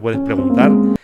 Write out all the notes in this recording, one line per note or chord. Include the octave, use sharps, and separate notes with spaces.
C#4
C4
A#3
G#3
A#3